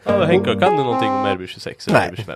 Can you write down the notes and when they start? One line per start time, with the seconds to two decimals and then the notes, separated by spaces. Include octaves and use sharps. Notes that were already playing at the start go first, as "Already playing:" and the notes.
0.09 G2 A#3
0.66 G#4
0.90 C4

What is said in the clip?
Ja, Henke, kan du någonting om RB26 eller Nej, RB25?